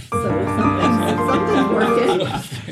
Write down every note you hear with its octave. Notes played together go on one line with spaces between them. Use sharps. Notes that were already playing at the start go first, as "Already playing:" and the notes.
A#3 D6
G2
G2 D6
D#6
G2 D6
F3 D6
F3
A#3 C6
D6
F3 C6
G3 D6
C6
A#3
D#6
A#3 D6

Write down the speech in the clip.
So something's something's working.